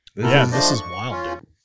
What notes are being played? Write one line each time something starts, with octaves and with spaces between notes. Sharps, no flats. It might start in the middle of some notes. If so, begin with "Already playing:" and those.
A3 B3 E4 A4 A#4
F3 A3 D4 C5 D5 D#5
C#6
C#4 F4